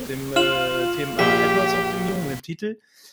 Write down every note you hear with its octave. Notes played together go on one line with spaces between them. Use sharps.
F4 F6 E7 F#7
A#1 G4 B6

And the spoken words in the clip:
mit dem äh, Thema AdWords-Optimierung, mit dem Titel.